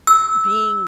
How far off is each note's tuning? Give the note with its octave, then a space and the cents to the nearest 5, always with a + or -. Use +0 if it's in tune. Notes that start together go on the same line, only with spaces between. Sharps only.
E6 -15